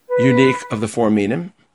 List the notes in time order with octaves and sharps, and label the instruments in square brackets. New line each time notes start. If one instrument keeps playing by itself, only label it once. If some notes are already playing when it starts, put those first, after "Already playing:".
[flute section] B4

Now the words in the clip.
unique of the four minim,